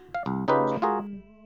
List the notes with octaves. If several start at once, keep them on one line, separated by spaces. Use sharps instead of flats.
F5
C2
C#3 D#4 F4 G4 B4
F4 F#4 G#4 A#4